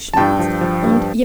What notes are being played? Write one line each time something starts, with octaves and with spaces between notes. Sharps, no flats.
A5
G2 G5
F3
F3
G2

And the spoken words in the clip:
Schmerz. Und je